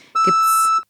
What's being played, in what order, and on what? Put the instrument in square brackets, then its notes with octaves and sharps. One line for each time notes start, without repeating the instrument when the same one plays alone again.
[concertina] E6